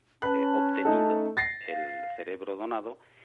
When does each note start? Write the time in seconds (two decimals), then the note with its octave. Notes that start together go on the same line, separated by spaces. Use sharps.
0.22 C#4 B4 A5 F#6
0.85 A3 D#4 A4
1.37 A6 A#6 C7
1.67 F5